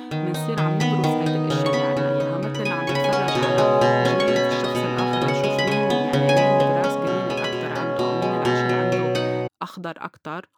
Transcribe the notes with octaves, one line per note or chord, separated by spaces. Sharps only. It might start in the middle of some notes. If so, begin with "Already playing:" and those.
Already playing: B3 D#4
D#3
D#4
D#3
B3 B5
D#3
D#4
C#3
C#6
B3 B5
C#3
D#4
C#3
B5
B3 G#5
C#3 C#6
B5
G#5
C#4 F#5
D#5
B2
C#5
G#3
B2
C#4 G#5
C#6
B2
B5
G#3 G#5
D#5
B2 F#5
B3 G#5
D#5
C#3
F#5
G#3 G#5
B5
C#3 G#5
B3
C#3
G#5
G#3 B5
C#3
C#4
B2
G#3 B5
G#5
B5
B2
C#4
B2
G#3
B2
F#3
F#3
D#4 F#5